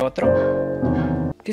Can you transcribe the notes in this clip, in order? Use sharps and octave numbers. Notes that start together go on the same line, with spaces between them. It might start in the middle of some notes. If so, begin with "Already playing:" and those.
F#1 F#2 C#3 C5 D5
E2 C3 D#3 F#3